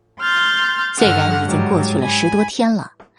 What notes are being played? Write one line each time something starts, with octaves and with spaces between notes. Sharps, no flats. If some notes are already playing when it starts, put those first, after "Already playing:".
C6 F6 G6 A6
G2 D3 F#5 F6
G#2 F#3 G3
G#5 B5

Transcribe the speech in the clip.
虽然已经过去了十多天了，